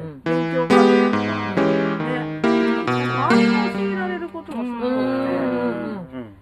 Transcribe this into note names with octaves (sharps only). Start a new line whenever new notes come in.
E3
G#3 B3 G4
G#2
E3 G#3 C#4 G4
D#3
A#3 E4 G4 A#4
B2
G3 A#3
G3